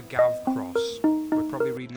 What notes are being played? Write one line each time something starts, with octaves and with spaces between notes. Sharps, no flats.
D#5
C4
A#4
D#4
D#4
A#4